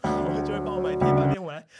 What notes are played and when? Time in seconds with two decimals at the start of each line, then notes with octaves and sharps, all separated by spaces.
0.04 D2
0.28 D2
0.52 F#3
0.77 F#3
1.01 D2 C#3